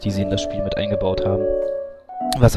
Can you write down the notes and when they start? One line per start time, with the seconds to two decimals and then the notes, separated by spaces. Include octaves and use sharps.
0.06 B3 D4 A4 D5
0.20 E5
0.33 E5
0.47 D5
0.59 D5
0.86 C#5
1.13 D4 F#4 A4 C#5
1.30 D5
1.40 C#5
2.09 F#5
2.20 B3 D4 E5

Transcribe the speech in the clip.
die sie in das Spiel mit eingebaut haben. Was